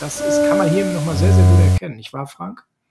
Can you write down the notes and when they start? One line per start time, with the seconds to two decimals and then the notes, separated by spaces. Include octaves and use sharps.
0.18 D4
1.12 F#2